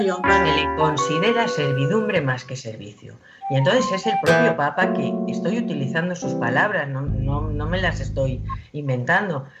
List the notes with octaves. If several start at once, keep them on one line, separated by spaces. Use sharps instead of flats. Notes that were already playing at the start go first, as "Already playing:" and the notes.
G#5
D#2 C#4 F4 G4 B5
A5 B5
B4 C#6
G5
A#5
C6
G5
A#2 E3 B3 G6
F#3 A3 A#3 F4 F#4
E3 G3 C4
D#1 G#1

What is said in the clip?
Se le considera servidumbre más que servicio. Y entonces es el propio Papa que estoy utilizando sus palabras, no, no, me las estoy inventando.